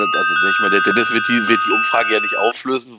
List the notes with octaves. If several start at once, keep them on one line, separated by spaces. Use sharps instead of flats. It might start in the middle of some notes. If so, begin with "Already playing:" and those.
Already playing: D#6 E7
G6
F#6
D#6
D#6
F#6
F#6
D#6
F#6 E7
F#6
G6